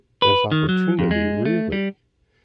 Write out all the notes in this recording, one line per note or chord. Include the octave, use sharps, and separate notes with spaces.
B4
D#3
F#3
F2
G#3
A3
G3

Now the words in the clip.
as opportunity really